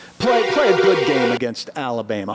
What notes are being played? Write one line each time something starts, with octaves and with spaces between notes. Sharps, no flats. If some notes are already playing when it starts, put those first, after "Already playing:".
F#4 G4 A#4 B4 F5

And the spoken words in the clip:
Play, play a good game against Alabama.